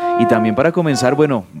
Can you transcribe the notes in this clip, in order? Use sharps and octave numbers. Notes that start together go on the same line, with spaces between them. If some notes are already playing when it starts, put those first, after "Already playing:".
Already playing: F4
B2 F#3 A3
A2 F3 B3 F#4